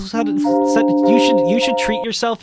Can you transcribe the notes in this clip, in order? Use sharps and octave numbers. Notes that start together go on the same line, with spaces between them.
D4
G4 C5 F5 A#5
D4
G4 C5 F5 A#5
C5
F5 A#5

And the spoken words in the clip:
set you should you should treat yourself